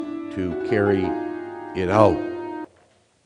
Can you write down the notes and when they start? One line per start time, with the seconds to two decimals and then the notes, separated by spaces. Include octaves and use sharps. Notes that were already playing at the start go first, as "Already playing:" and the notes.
Already playing: D4 E4
0.50 E4 F#4
0.60 F#4
0.69 F4 G4
0.86 F#4 G#4
1.03 D#4 F4
1.91 D#4 F4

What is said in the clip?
to carry it out.